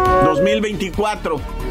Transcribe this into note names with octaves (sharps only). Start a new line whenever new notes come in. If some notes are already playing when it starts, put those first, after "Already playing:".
Already playing: F#4
C#5
C#5